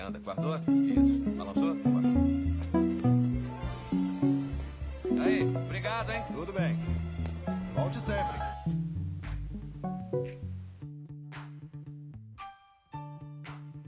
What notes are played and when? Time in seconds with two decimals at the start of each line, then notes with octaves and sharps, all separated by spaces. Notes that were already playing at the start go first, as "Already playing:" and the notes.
Already playing: C#2
0.09 G#3
0.38 E3 B4 E5
0.67 C#3 C#4
0.90 B3
0.97 C#2 C#4
1.26 G#3
1.56 G#3 C#4
1.85 C#3 B3
2.04 B3
2.15 E2 C#4
2.45 E2
2.74 F#3 B3 E4
3.04 B2 B3
3.33 B1
3.63 B1
3.92 F#3 C#4
4.22 C#3 C#4 F#4
4.52 C#2
4.81 C#2
5.05 F#4
5.10 G#3 B3 E4
5.25 C#4 F#4
5.40 B2 F#4 B4
5.55 B4 E5
5.71 B1
5.85 B4 E5
5.99 B1 C#5 F#5
6.14 E5 G#5
6.30 G#3
6.59 E3
6.88 E2
7.18 E2
7.47 F#3 E5 G#5
7.77 C#3 E5 G#5
8.07 C#2
8.18 G#5
8.29 F#5
8.37 C#2 E5 G#5
8.66 E3
8.95 F#2
9.25 G#1
9.54 G#3
9.84 F#3 C#5 F#5
10.13 C#3 F#4 B4
10.43 F#2